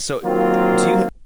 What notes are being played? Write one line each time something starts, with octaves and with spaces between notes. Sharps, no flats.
D#3 F#3 A#3 C4 F4